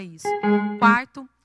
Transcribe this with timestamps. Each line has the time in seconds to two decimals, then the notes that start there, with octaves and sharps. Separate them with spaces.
0.25 G#4
0.43 G#3 G#4
0.82 G#3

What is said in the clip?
isso. Quarto